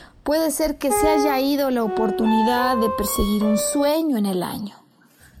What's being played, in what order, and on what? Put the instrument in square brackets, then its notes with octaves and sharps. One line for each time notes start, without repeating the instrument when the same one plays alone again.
[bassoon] G#4
[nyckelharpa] F#4
A5
C5
C#6
D5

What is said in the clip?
Puede ser que se haya ido la oportunidad de perseguir un sueño en el año.